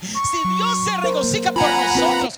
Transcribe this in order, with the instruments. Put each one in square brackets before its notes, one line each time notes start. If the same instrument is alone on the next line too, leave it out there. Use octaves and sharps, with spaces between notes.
[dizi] C#6
[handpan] F#3
A#4 C5
A#3
[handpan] F4 [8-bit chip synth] F#5 A#5 B5 [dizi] G#5
[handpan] C4 F4 B4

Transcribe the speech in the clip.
Si Dios se regocija por nosotros,